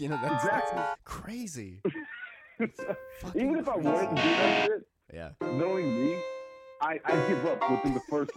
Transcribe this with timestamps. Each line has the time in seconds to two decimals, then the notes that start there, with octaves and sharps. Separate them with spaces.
0.12 G5 A5 A#5 F6
0.28 D5 A5 D6 D#6 A6
0.42 A4 D5 C#6
0.57 G#4 F5 G5 G#5
0.76 F5 A5 B5 C#6 F6 F#6
2.79 C5
3.85 F3 A3 C#4
4.17 D#4 F#4
4.40 G#3 E4 F5
5.41 D#3 F3 C5
7.08 D#3 F4 F#4 B4 C#5
7.61 G4 F5 A#5 C#6